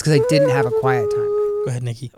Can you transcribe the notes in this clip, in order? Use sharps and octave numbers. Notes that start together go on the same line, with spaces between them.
A4
B4
C#5
B4
A4
A4
G#4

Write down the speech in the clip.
because I didn't have a quiet time. Go ahead, Nikki.